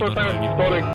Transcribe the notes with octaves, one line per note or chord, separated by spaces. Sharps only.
E2 C#3 C5
A3 E4 F4 G4 G#4
C#2 G#2 D3
A1 D4 D7
G#1 E2 F#4 E5 F5 D#6